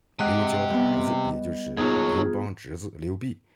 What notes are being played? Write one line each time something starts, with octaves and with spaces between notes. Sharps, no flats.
C3 G#3 G4 D#5 F#5 F#6
G3 B3
D#2 F#3 B3 D#4 F4 G#4